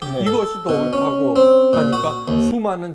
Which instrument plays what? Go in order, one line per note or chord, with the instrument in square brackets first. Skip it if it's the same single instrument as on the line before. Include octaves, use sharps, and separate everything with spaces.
[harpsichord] G4
A4
B2
C#4
C4
A#2
F#4
D#2